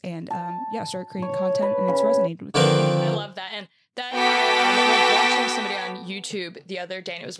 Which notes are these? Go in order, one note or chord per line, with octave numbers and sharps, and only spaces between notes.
A5
C#5
B4
C#3
D3 D#3 F3 C4 A#4 B4
B3 F#4 A4 G5 D6 B6